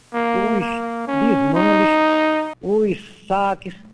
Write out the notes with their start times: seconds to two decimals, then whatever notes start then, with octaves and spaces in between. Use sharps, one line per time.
0.13 A#3
0.60 A#3
1.07 C#4
1.54 D#4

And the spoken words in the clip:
os desmandes, os saques,